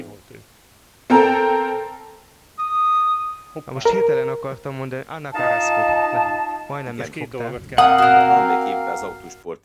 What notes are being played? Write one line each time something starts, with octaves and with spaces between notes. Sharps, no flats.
C4 A4 A#4 G5 A5 A#5
D#6
A#4
D#4 F4 D#5 F5 A5
A#3 C4 F5 F#5 D#6
F#4 A#4